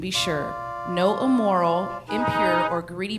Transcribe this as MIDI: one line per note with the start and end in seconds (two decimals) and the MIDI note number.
0.14 1.98 65
0.14 1.98 74
2.09 2.66 63
2.09 2.77 68
2.09 2.77 71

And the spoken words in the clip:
be sure no immoral, impure, or greedy